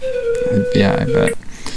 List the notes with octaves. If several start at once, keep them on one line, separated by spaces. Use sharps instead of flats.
C5
B4
A#4
B4
A#4